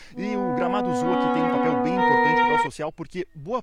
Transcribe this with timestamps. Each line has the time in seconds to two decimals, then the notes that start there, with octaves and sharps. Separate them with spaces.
0.14 B3
1.02 C#4
1.98 A#4